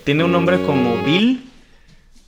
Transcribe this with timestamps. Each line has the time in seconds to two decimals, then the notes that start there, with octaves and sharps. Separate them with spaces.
0.18 F#2 C#4
0.48 C#4
0.75 G#4
1.04 C#4